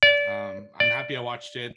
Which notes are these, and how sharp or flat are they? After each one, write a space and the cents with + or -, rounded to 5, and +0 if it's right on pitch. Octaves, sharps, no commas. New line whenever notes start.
D5 -30
D5 +5